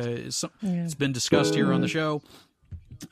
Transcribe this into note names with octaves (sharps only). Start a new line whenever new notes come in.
D#3 G#4 B4 D7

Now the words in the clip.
uh, so- it's been discussed here on the show.